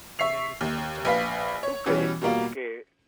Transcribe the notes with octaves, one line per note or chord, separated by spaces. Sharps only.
E5 C#6 C7 F7
D#2
A#1 B4 F5 B6
C#5
B2 E3 G3 C#4
B2 G3 A#3 F4